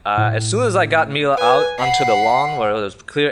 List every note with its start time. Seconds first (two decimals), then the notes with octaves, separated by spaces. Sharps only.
0.17 A2
1.37 B4 G#5
1.78 F#5 B5 C7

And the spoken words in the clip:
Uh, as soon as I got Mila out onto the lawn where there was clear